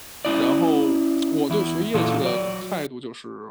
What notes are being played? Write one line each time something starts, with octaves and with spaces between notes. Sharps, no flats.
C#4 E4 D5
E2 E4
A#2 E3 F4 F#4 A4
F#3 D5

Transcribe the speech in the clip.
然后我对学乐器的态度就是，